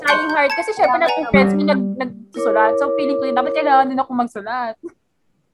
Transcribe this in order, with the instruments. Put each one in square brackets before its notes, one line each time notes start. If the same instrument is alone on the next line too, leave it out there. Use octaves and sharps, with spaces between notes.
[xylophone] C6 C#6 F#6 G6 C#7
G6
A5 G#6 C#7
F#5
B4 D5 F#5 G#5 A#5
[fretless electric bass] G3
[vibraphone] E4 A#4 C#5 D6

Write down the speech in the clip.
trying hard. Kasi syempre na two friends mo nag, nagsusulat. So feeling ko din, dapat kailangan din ako magsulat.